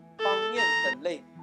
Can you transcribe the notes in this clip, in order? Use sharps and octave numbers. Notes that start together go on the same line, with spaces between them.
A4
A#5